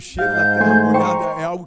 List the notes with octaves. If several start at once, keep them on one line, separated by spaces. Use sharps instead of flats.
G#2 F5 G6
A3 G#5 C6
C5 G5 A#5 C6 C#6